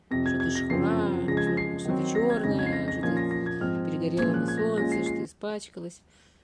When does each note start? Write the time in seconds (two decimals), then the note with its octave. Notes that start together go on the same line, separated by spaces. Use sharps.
0.11 F2 C3 F3 A#6
0.26 G#6
0.40 G#6
0.55 A#6
0.69 F#2 C#3 F3 C4 F4 C7
1.27 C#3 F3 G#3 A#6
1.37 G#6
1.47 A#6
1.57 C7
1.85 D#3 F#3 C4
2.15 A#6
2.30 G#6
2.44 F2 C#3 G#3 D#4 A#6
2.59 G#6
2.66 C7
2.73 A#6
2.88 A#6
3.03 A#2 F3 A#3 C#4 F4 G#6
3.17 A#6
3.31 A#6
3.46 G#6
3.60 G#2 F3 C4 F4 F6
4.19 A#2 F3 G#3 C#4 F4 G#6
4.34 F#6
4.48 G#6
4.58 A#6
4.77 A#2 G#3 C#4 F4 A#6
4.92 C7
5.06 C7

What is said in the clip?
что ты шхура, что, что ты черная, что ты перегорела на солнце, что ты испачкалась.